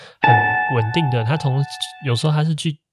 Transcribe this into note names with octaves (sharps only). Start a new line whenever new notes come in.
F#5 G#5 A5